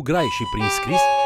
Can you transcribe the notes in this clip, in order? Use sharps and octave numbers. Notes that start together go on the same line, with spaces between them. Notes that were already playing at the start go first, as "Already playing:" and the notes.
B5
G4
C#5 G#5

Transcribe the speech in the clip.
grai și prin scris